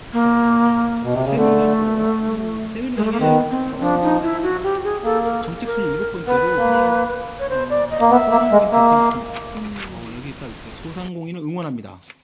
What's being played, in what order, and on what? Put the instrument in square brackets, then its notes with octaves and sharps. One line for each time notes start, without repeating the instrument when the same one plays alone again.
[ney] A#3
[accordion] B2
C3
C#3
[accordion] D3 [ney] A3
[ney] G#3
A3
A#3
[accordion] D#3 [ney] C4
[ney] B3
C4
[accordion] F3 [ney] D4
[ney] D#4
E4
F#4
G4
G#4
[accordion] A#3 [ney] A4
[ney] A#4
A#4
[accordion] B3 [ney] B4
[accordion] A#3
[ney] C#5
C5
D5
D#5
[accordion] A#3
[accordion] B3 [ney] E5
[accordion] A#3
G#3
[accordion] A#3 [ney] E5
[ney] F5